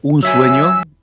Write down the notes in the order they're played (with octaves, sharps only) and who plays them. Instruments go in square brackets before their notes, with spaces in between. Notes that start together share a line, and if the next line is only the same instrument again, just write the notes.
[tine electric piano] F#3 E5 G#5 [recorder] E6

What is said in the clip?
un sueño